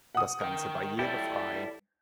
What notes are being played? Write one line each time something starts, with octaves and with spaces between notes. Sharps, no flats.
F#5 D#6
A#4 G5
E4 G4 A4 C#5 D5 G5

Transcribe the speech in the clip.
das Ganze barrierefrei